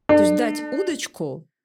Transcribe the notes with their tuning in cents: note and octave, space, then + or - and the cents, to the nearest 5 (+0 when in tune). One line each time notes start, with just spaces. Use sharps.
D4 +35 A4 +0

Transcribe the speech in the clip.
То есть дать удочку,